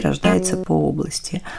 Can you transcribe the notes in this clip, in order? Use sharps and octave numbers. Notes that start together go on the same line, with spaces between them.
F#3 G#3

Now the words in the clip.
рождается по области.